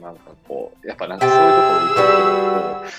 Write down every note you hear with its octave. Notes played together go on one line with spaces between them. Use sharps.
C3 G#4 G5 A5 E6
G3 F#4 B4